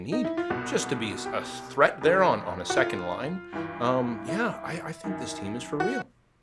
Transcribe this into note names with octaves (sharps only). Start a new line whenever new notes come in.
D#4
E4
F4
C2 B2 F#4
G4
F2 D3 F3
F#4
F4
G2 E3
E4
F#2 D#3
F#4